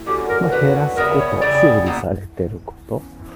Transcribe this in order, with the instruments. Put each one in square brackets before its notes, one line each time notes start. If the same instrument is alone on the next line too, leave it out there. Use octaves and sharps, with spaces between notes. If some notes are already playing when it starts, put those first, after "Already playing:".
[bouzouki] D3 F#3 C#4 F#4 [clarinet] G4
[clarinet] A#4
[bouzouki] D3 F#3 C#4 F#4 [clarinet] B4
[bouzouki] C#3 G3 B3 E4 [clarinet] A#4
[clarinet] C#5
[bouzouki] C#3 G3 B3 E4 [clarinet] D5
[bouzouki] A#2 G3 B3